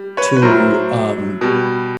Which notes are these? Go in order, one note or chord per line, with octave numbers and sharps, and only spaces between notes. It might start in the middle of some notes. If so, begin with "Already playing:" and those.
Already playing: G3
B4 C#5
B4
A2 F#3 A#4 C5
B2 G3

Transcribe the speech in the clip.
to um,